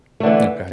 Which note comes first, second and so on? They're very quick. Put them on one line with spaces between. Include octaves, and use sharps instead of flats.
A3 D3 E3